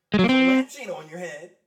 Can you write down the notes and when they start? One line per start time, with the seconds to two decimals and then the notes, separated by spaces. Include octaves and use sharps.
0.14 G#3
0.19 F#3
0.24 A#3
0.29 C4